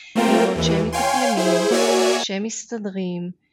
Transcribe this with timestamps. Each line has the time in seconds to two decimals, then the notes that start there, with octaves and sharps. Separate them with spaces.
0.15 A3 A#3 C4 F4 A#4 G5
0.56 D#2 E3
0.93 C#5 F5 G5 G#5 C6
1.37 E4 G#4 C5
1.71 A#3 F#4 C#5 D5 E5 G#5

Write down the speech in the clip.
לראות שהם מתאקלמים, שהם מסתדרים,